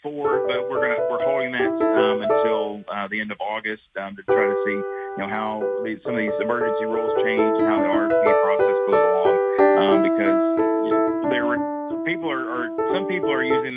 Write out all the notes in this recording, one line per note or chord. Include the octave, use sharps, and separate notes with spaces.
A4
G4 B4
D5
G4 B4
A4 D5
B4 E5
B4 E5
G4
E4
E4 A4
G4 B4
E5
A4 D5
G4 B4
G4 B4
A4 D5
A4 D5
A4 D5
A4 D5
A4
G4 B4
E4 A4
E4
D4
E4
B4 E5
A4 D5
G4 B4
A4 D5
G4 B4
D4 G4
G4
E4
E4
E4 A4
E4 A4
E4
D4
D4
D4
E4
E4
E4
A4
D4 G4
E4 A4
A4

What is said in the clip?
forward. But we're gonna we're holding that um, until uh, the end of August um, to try to see you know how these, some of these emergency rules change and how the RFP process goes along, um, because there were people are, are some people are using